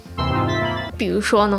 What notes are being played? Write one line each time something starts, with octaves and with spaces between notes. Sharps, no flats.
D#2 C3 E3 C4 C6 E6
G#2 C4 D#4 F4
E5 A6 B6
A#3 B5
A6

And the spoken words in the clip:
比如说呢？